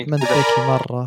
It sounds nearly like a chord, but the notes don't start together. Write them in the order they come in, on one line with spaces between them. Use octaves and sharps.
G#5 A#5 D5 B5 A#4